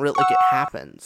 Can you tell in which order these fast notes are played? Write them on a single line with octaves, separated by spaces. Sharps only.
C#6 F#5 E6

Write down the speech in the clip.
really like it happens.